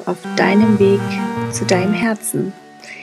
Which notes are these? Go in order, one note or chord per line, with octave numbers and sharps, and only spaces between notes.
G3
A#3
A#2
A#2
G3
A#3
A#2
A#2
F3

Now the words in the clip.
auf deinem Weg zu deinem Herzen.